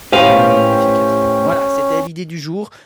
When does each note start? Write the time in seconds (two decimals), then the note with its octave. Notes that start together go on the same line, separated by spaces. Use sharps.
0.12 A2 C#4 G4 B4 C5 F5